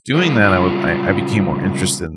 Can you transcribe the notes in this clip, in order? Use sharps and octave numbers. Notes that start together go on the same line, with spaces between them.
C#3 G3 B3 E4 G#4 A#4
A#2 C#3 F#3 G3 F4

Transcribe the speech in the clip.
doing that i was i, I became more interested in